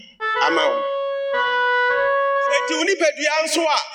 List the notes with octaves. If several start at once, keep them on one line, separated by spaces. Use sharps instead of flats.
A4
B4
C#5
B4
C#5
C#5
B4